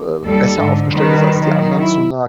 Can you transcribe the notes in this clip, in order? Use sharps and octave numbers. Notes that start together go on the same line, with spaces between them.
D#2 G3 A4
G#2 D3
D#3 G3 B4
D#3 F#3
E4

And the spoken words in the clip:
äh, besser aufgestellt ist als die anderen, zu einer